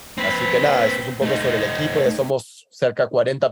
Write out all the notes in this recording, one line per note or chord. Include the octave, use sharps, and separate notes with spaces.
C4 B4
A3 D#4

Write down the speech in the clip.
Así que nada, eso es un poco sobre el equipo, ya somos cerca de 40